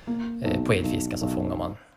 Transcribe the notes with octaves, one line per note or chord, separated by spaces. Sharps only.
A#3
B1
B1
B1